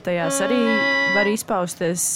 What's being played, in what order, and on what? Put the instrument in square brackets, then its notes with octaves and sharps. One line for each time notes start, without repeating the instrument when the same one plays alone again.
[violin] C#4
[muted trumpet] B5